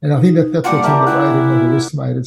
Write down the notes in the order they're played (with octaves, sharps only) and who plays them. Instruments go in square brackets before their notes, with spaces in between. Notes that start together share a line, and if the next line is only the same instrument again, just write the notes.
[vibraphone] D#4
[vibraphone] G3 A#3 A5 [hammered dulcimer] F4 G4 D5 [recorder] F#5
[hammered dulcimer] E4 G4 A#4 [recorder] E5 [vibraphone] A5 A#5
[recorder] E4 [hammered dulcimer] F#5 [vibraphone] G#5